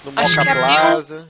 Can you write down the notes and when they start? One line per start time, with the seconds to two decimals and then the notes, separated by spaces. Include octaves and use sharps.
0.22 F3 G#4
0.32 D#3
0.43 F3
0.50 A#4
0.77 C5